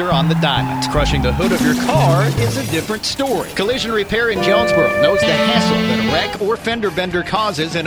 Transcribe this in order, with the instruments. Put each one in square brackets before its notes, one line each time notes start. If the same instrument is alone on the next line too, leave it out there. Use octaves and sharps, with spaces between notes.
[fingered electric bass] E3
C3
G#1
C#2
A#3
B3
C#3
A2
[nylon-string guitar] G3 F4 B4 [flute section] D5
[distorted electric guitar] A3
[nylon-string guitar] F3 A4 C#5
[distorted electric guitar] G#4 [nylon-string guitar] B4 G5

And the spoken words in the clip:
are on the diamond. Crushing the hood of your car is a different story. Collision Repair in Jonesboro knows the hassle that a wreck or fender bender causes in